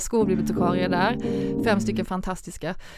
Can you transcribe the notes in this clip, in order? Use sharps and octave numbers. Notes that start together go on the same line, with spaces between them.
D2
C#3 G3 A#3
D2
C#3 G3 A#3
A2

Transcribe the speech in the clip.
skolbibliotekarier där, fem stycken fantastiska.